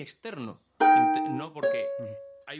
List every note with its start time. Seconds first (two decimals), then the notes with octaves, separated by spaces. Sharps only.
0.80 D#4 A#4 G5 A#5
1.63 C#5